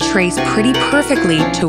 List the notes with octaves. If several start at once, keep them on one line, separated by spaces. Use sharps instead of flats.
D4 E4
C3 F#4 B4 C#6
A#4 B4 F#5 G5
F#4
E4 F4
F3 C#4 D4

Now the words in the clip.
trace pretty perfectly to